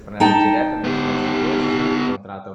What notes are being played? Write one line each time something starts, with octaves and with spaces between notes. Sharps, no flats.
D#4 G5 A5
B3 G4